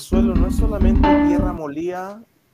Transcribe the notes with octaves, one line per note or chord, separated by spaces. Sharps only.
A#3
C4
D4
A#3
C4
D4
D4